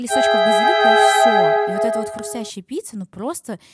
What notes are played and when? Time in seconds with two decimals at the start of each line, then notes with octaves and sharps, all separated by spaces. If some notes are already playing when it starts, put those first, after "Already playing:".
0.09 G#4 E5 G5